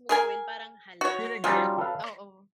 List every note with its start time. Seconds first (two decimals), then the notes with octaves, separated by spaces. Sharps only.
0.09 G#4 A#4 G#5
1.01 F#4 C#5
1.44 F#3 G3 C#4 D#4 F4
1.78 A4 B4 F5